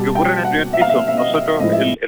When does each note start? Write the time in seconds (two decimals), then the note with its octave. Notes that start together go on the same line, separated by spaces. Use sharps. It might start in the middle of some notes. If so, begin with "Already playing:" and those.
Already playing: B2 G3 A5
0.15 G5
0.44 F#5
0.73 E5
0.81 F5
0.89 E5
1.08 E5
1.17 D#5
1.60 A2 F3 G#3 D#5
1.72 E5